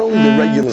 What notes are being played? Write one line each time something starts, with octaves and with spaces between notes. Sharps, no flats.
A3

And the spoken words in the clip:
only the regular